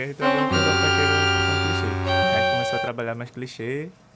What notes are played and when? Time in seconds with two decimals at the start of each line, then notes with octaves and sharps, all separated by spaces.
0.21 C4 C#4
0.51 F#2 G4 F6
2.04 C#5 G5